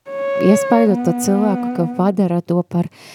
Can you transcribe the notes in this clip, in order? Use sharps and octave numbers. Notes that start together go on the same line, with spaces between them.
C#5
B3